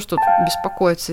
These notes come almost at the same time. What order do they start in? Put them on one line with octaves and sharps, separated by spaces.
A5 G5 F5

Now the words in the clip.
ж тут беспокоиться